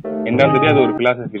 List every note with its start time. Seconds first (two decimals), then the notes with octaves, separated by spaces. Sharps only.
0.04 D#2 A3
0.33 D#2 A2
0.44 G#4 D#5
0.66 A#2 G4
0.78 D#4